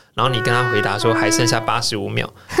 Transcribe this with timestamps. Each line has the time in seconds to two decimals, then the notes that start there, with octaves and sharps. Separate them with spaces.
0.24 F#4
1.01 E4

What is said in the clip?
然后你跟他回答说还剩下八十五秒，